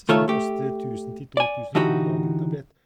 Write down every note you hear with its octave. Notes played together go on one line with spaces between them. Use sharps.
D#3 A3 F4 A4 C#5
A3 G4
D5 G#5
D3 E3 D#4 F#4 G4